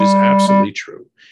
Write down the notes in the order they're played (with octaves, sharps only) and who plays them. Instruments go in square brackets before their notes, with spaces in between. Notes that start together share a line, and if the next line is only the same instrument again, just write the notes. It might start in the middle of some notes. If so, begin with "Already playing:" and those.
Already playing: [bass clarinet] G3
G3